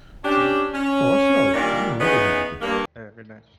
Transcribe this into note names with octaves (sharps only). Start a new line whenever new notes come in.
C#4 D4 G4
C#4
A#2 D#3 G3 A#3 D4 D5
E3 B3 C#4 D#4 G#4 B4
G2 A#3